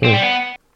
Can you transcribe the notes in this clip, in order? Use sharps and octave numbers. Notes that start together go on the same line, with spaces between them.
C4
G3
B3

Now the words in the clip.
Mm.